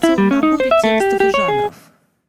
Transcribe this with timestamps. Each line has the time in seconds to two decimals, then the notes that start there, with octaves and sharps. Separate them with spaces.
0.03 E4
0.18 G3
0.31 C#4
0.43 D#4
0.60 C5
0.71 E5
0.84 A3
1.00 G4
1.20 G4
1.34 C#5
1.48 G#4